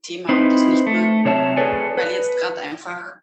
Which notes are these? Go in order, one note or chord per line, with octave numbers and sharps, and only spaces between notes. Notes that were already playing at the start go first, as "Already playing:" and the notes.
C4 D#4 E4 B4 C5
A3
C3 F#3 C#5 E5 A5
G#4 A4 B4 C#5 D5 G#5
B4